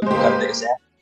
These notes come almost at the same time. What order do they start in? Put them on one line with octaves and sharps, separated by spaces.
G#3 C5 G4 A#3 B4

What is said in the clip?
con un cartel que sea